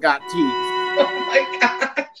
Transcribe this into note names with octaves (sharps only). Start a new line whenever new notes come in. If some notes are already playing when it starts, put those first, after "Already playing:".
F#4 B5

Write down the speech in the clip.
got teeth. Oh my god.